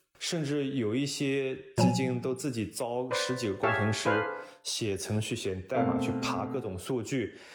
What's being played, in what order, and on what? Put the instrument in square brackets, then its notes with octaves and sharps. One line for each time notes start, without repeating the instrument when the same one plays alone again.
[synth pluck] A#2 F3 F#3 G#5
[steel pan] B4 C5 D5
G4 G#4 C#5 E5 F5 A5
D4 G#4 B4 C5 F5 B5
[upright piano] B2 A3 C4 A#4 F5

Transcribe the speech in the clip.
甚至有一些基金都自己招十几个工程师写程序、写代码去爬各种数据，